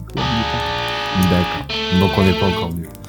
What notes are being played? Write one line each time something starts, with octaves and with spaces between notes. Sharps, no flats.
D4 G#4
A3